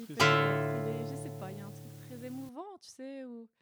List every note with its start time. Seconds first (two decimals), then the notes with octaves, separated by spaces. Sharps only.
0.19 A2 D3 E4 F4 E5 F#5